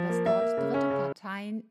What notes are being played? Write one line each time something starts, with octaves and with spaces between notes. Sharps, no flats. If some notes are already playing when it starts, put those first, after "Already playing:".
Already playing: F3
A#3
A#3 E5
A#3
C#3
C#4
C#3